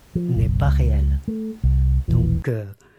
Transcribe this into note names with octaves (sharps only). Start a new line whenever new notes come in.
F3
F#1 B1
C#2
A3
C2
E1 A#1 E3